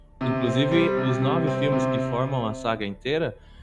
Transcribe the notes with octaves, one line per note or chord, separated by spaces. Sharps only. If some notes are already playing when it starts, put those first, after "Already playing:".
C3
C4
G3
C3
C3
C4
C3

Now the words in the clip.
inclusive, os nove filmes que formam a saga inteira,